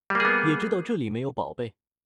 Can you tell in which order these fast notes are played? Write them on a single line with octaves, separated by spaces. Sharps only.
G3 A#3 G#4 B3